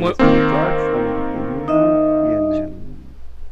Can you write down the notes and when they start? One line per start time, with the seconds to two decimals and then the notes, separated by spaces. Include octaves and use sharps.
0.19 D#3 A#3 C4
1.68 D#4 D#5 E5